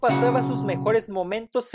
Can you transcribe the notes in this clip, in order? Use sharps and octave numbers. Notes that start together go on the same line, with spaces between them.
B1 C#3 F#4 F#5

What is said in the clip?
pasaba sus mejores momentos